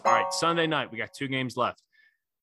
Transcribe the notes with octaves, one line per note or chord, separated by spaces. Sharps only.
C#5 F#5 G5 A#5 C#6 D6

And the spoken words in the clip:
All right, Sunday night we got two games left.